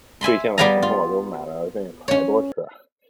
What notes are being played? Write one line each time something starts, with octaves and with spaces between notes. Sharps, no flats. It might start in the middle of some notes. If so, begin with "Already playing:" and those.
E5 G#5 B5 C6
G3 B3 G4 F5 G#5 A#5
F4
C#4 C#5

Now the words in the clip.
兑现了承诺，给我买了那个可爱多吃。